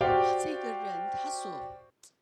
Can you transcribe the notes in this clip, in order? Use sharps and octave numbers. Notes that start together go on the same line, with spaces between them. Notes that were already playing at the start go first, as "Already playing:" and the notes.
F#4 G4 C5 D5 F5 G5